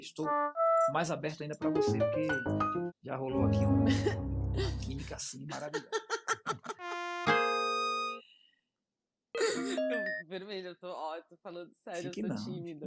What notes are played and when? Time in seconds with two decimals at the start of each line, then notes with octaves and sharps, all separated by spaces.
0.24 D4
0.56 E5
1.62 D#4
1.75 G#4
1.87 A2
2.00 D5
2.13 C5
2.29 F#6
2.46 G#1
2.60 D#6
2.75 F3
3.31 G#1 E2 G#2 D#3 C#4
4.17 C2 G2
6.80 F4
7.27 A#3 G#4 C5 D#6
9.35 A#4
9.57 C4
9.78 D#5
9.93 A6
10.06 A#6